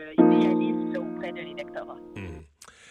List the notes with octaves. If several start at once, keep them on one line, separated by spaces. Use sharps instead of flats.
F3 A#3 D#4